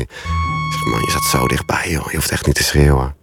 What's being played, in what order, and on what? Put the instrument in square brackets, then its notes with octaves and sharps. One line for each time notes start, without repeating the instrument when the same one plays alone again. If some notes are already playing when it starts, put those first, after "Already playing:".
[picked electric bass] E2 [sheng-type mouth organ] C#6
[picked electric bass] D#1 D#3 C4